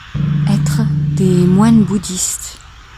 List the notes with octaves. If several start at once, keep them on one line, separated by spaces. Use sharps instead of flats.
E1 D3 F3 G3